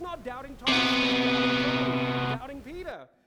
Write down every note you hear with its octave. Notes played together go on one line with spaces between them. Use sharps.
C3 B3